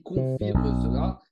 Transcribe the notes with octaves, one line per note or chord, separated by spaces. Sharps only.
C3
G#2
B1